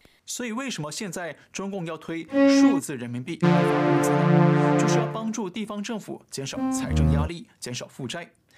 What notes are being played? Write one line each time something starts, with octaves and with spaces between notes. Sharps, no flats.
C#4
D3 F3
C4
D#2